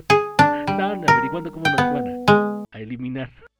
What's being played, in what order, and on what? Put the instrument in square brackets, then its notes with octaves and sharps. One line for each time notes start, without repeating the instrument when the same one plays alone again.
[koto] G#4
D4
G3
A#4
G5
B3
G#3